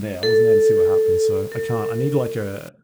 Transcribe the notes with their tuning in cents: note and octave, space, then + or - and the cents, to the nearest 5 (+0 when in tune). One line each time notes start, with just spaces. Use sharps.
A4 +0
A4 +40